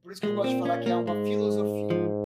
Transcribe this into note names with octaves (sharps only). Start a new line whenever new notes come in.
A#2 G#3
C4
C#4
A#3
G#2 G#3
F3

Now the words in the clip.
Por isso que eu gosto de falar que é uma filosofia.